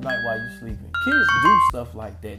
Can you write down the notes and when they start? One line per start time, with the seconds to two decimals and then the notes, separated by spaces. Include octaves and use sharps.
0.10 G#6
0.94 F6
1.12 G6
1.29 C#6
1.45 C6